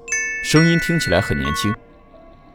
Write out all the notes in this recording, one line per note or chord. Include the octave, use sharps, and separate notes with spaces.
E7
A6 C#7
F#6 B6
F#6
C#6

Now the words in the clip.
声音听起来很年轻，